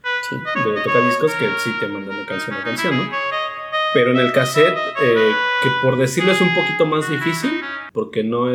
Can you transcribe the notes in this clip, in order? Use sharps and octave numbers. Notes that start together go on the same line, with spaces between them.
B4
D#5
C#5
D#5
C#5
A#4
A#4
D#4
C#4
D#4
E4
G#4
C#5
D#5
D#5
E5
D#5
E5
D#5
C#5
B4
G#4
F#4
E4
D#4
C#4